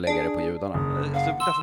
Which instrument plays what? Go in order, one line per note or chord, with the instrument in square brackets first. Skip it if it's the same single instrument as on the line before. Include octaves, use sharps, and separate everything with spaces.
[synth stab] D4 [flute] G#4
[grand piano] F#1 [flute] D#6
[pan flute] F5 [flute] F#5
[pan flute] C6 [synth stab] E6